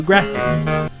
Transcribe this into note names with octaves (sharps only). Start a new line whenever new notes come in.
C#3 G#3
B2
D#2
D#3